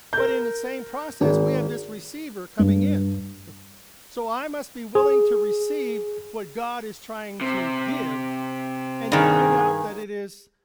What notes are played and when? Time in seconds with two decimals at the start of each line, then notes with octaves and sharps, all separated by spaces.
0.13 A#4 G6
1.21 G#1 G#4
2.59 G2
4.95 G#4
7.41 C3
9.12 G2 D#3 G#4